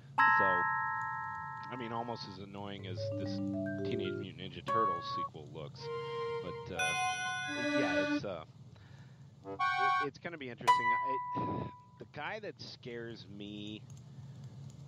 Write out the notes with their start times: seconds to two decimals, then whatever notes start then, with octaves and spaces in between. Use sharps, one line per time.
0.18 A5 A#5 C6 E6 G#6 A#6
2.79 G#2
2.97 C#5
3.12 D4
3.26 G3
3.39 D4
3.54 E5
3.66 G6
3.79 G4
3.92 F4
4.05 F6
4.68 C#5
5.81 A#4 C6
6.79 F#5 C6 F#6 D#7
7.46 D4 G#6 B6
9.43 G2
9.60 F#5 G5 C#6
10.68 B5